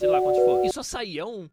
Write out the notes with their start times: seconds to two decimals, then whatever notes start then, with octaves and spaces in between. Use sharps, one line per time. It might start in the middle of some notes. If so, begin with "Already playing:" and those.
Already playing: F#4 D5
0.13 F#5
0.38 B4